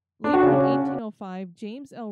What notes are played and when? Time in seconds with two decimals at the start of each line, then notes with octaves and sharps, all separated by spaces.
0.24 D4
0.33 F#4
0.43 C#3
0.52 C#4